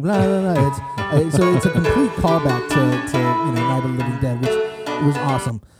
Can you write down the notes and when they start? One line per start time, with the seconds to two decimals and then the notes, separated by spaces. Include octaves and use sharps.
0.13 F#3 A3
0.55 C#3
0.98 G3
1.41 A2 C#5
1.63 B4
1.84 E3 G3 A4
2.27 D3 G4
2.49 F#4
2.70 G3 D4
2.92 C#4
3.14 A2 E4
3.56 E3 G3
4.00 C#3
4.43 F#3 A3
4.86 B2 D4
5.15 B3
5.29 G3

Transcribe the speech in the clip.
Blah blah blah. It's uh, so it's a complete callback to to you know Night of the Living Dead, which was awesome.